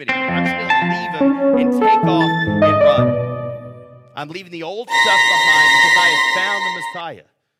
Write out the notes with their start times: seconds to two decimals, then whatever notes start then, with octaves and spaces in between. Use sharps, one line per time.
0.09 C4
0.28 F2
0.46 C4
0.70 A5
0.82 F3
1.20 C#4
1.53 B3
1.81 A4
2.03 E3
2.20 A6
2.47 G#2
2.62 D#5
2.81 D5
2.98 B2
4.90 A#5 C6 A#6 B6